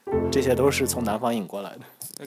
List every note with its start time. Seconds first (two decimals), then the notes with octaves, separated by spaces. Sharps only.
0.07 G4
0.12 F1 F2 F3 A3 C4 A4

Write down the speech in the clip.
这些都是从南方引过来的。